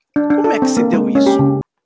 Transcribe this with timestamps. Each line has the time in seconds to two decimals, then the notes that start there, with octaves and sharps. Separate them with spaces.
0.16 D4
0.30 D4
0.44 A4
0.62 C4
0.77 A#3
0.93 G#3
1.15 C#4
1.26 G4
1.39 C#3